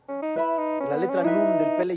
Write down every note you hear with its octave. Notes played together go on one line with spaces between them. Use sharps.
C#4
D#4
E4 B4 E5 B5
D#4
C#4
B3
C#4
D#4 E4 B4 E5